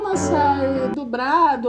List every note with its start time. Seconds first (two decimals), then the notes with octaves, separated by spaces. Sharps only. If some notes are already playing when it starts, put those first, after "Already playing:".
Already playing: G5 B5
0.13 F#2 D3 F#3
0.75 E3 G3